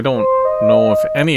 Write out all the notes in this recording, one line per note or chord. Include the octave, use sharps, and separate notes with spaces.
C5
D#5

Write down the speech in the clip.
don't know if any